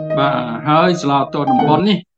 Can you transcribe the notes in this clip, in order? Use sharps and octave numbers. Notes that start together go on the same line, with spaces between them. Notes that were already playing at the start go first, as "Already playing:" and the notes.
Already playing: D#3 D#5
D#5
G5
C3 D#3 A3 F#5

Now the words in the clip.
បាទហើយសាលាអូតូតំបន់នេះ